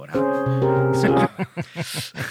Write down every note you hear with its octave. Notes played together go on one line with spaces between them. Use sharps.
C#4 G#4 C5
C3
G4 A#4
C3
C#4 F4 G#4